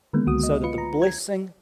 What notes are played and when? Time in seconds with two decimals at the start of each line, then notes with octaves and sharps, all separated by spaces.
0.13 D3 D#3 G#3 A#3 B3
0.27 C#2 F#4 D#6
0.43 D#5
0.64 F4 B4 C#7
0.78 A#5
1.02 G#6